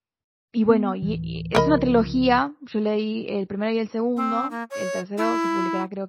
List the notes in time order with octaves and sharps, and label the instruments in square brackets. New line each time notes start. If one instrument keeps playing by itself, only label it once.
[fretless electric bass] B3
D1 E3
[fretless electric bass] C2 C#3 F3 [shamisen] A#4 D#5 B5
[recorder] C4
A#3
C#5
E4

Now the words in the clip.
y bueno, y, es una trilogía, yo leí el primero y el segundo, el tercero se publicará creo